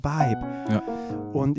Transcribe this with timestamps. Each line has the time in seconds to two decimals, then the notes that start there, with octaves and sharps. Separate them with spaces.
0.20 B2 F#5
0.42 C#4
0.65 E4
0.87 A#3
1.10 G#2